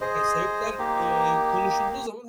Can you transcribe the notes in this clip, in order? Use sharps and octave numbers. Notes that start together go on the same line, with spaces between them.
G#4 C5 D#5
A#3 D#4 G4